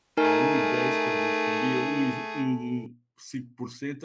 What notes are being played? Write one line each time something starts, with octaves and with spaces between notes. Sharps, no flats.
A3 D#4 G#4 A#4 G#5